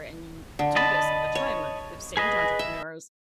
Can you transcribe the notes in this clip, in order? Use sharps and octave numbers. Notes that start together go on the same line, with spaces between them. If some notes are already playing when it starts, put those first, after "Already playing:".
D3
D#5 A5 B5
C#5
G#4 B4 D#5
E5